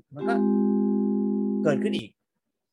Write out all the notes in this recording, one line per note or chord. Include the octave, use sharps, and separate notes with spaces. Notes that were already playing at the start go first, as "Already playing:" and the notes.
G#3 C4 F4 G4